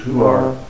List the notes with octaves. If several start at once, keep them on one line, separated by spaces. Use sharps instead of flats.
C3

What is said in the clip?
who are